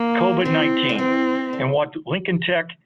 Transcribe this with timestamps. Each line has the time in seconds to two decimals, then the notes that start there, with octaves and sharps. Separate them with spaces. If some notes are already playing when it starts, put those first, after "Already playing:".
Already playing: A#3
0.44 E3 C4
0.89 D3
0.98 E3 C4
1.53 D3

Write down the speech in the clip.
COVID 19 and what Lincoln Tech